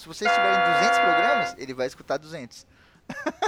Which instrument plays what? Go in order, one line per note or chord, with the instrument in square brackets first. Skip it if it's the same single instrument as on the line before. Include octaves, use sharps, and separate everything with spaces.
[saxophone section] F2 C3 B4 F5